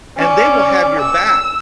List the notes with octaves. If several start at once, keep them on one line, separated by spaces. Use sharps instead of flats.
C#4 D5
E6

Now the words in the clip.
and they will have your back.